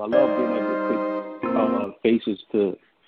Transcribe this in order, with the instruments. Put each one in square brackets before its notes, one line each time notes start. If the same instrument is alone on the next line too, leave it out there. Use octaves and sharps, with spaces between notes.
[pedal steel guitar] G3 F4 [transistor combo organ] D#4 C5 [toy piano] D5
[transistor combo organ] A#3 C4 [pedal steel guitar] F4 E6